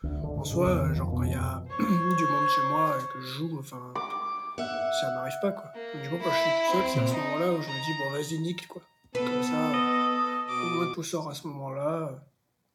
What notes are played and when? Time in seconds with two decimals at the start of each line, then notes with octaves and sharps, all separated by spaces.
0.03 D2
0.23 D3
0.36 G#2
0.52 C#3
0.66 E2
0.79 D#3
0.95 F2
1.12 B2
1.24 F2
1.68 C5 C#5
3.95 D6
4.58 E5 F#5
5.74 A#3
6.21 E4
6.69 C4
7.09 D#4
7.67 A#5
9.15 B3 A4 B4
9.74 D#5
10.49 B2 D6